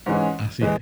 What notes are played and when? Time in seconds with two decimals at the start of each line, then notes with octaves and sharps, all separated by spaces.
0.06 G#2 E3 G#3 C#4
0.61 E3 G#3